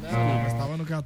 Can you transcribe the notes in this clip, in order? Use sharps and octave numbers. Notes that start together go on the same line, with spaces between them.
A#2